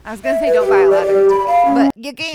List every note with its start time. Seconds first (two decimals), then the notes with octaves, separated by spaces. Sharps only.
0.25 E5
0.46 B4
0.60 G4
0.90 D5
1.03 G4
1.29 B5
1.47 F5
1.66 C#4